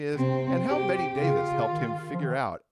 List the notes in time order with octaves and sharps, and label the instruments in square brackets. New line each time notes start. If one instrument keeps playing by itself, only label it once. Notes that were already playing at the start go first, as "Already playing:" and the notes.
[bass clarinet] C3 [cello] C4
[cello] G4
[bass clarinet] C#3 [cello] F4
[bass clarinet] D#3
F3
D#3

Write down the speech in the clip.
is, and how Bette Davis helped him figure out